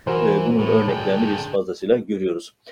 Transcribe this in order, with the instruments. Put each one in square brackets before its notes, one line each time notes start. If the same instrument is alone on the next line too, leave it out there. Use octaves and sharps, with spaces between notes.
[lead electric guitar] E3 [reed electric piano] F#4 A#4 C5
[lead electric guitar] A2
[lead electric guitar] D3 G5 [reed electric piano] G#4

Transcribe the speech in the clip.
Ee, bunun örneklerini biz fazlasıyla görüyoruz.